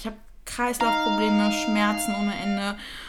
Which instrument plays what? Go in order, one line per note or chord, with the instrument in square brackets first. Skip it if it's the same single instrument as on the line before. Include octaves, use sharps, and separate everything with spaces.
[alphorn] D#4 [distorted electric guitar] F5 [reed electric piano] A#5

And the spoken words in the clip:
Ich habe Kreislaufprobleme, Schmerzen ohne Ende.